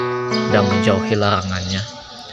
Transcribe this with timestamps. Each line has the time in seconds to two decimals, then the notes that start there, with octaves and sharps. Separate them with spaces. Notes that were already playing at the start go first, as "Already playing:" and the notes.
Already playing: B2
0.31 A3
0.51 B3
0.71 A3